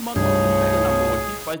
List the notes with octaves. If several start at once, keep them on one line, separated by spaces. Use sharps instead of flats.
C2 G2 F3 A3 D#4 G#4 C#5